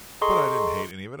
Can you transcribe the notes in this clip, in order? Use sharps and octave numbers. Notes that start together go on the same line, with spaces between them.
G#4 A4 D#5 A#5 C6 C#6